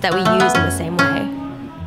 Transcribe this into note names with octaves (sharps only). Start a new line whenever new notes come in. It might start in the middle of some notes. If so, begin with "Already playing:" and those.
F#3
A3
B3
C#4
C#4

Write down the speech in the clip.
that we use in the same way?